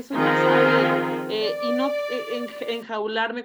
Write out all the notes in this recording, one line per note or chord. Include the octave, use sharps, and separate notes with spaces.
D#3 F3 C4 D#4 F4 G#4
D5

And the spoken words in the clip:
soy más hábil? Eh, y no enjaularme